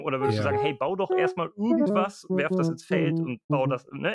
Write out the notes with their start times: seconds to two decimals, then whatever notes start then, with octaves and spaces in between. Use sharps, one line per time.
0.21 G#4
0.50 G#4
1.09 F#4
1.70 E4
1.80 D4
1.86 F#3
1.90 G#3
2.30 F#3
2.50 F#3
2.60 E3
2.90 F#3
2.97 E3
3.04 D3
3.11 E3
3.50 D3
3.65 C#3